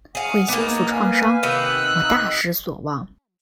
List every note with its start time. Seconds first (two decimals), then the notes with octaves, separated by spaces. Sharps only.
0.15 G#4 F5 F#5
0.48 A#3 B3 D#4 D6
0.91 B4 F5 G#5
1.43 C3 D#3 B3 E6 F#6
2.01 D#4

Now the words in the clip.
会修复创伤。我大失所望，